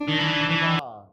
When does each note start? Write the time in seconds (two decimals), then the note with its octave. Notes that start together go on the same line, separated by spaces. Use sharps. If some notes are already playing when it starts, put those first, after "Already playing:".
Already playing: D4
0.08 D#3
0.19 E3
0.50 E3